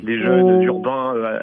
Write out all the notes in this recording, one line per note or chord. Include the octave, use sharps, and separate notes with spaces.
F#3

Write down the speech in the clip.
Les jeunes urbains